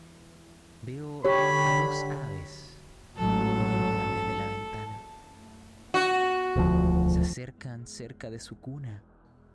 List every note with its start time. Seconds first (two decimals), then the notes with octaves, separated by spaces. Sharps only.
1.25 D3 G4 C#5 B5
3.17 A1 G#2 F#3 A4
5.94 F#4
6.56 E1 D2 F3